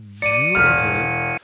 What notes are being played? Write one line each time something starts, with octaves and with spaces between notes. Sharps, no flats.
D5 C#7 D#7
E1 F6